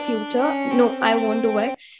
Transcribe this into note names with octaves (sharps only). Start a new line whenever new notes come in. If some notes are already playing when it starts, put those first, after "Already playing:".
Already playing: D4
C#4
C4
C4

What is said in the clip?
future, no, I won't do it.